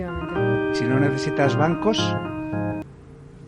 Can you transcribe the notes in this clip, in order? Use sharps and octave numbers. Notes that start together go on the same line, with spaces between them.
F4
D#4
F4
A#2 G3 D#4 G4
A#2 G3
A#2 G3 F4
D#4
G#2 F3 G#3 F4
D#4
G#2 F3 G#3